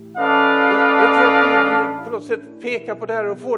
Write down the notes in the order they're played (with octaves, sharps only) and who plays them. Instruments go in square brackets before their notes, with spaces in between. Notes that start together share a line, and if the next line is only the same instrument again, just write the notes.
[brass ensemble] C#4 A4 B4 D5 D#5 F5